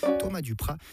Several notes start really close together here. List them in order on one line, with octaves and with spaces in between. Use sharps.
D5 C#4 F#4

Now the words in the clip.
Thomas Duprat.